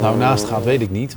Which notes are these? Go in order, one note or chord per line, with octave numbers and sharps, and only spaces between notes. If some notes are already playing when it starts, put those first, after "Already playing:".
Already playing: G#2
A#2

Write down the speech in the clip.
nou naast gaat, weet ik niet.